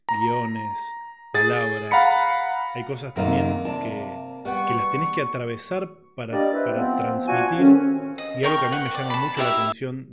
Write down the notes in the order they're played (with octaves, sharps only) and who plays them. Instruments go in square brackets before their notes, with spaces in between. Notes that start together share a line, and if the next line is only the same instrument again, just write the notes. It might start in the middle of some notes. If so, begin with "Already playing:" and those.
[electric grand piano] A#5
G#4 A6
F5 F#5 A#5 B5 C#7
[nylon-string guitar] F#2 D#3 A3 [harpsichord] A#3 C4
[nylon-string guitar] C3 D5 A5
[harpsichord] G3 F#5 G5 [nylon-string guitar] B3 [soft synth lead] C#6
[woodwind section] G3 A#3 D4 A#4 D5 D#5
E4 B4 C5
F3 B3 C4
D4 F4 F#4 F#5 G#5
A2 C3 D#3 C4 C#4
[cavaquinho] D#5
A#4 G5 C#6
F#5
D5
A5 B5
E4 G4 A#4 E5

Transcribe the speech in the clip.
guiones, palabras. Hay cosas también que, que las tenés que atravesar para, para transmitir y algo que a mí me llama mucho la atención